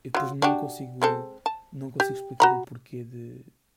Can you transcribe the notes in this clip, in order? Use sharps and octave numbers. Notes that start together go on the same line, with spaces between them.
F#3 F4
D4 F#4 G4
G#3 C4 A4
A5
G4
F#4 A#5 B5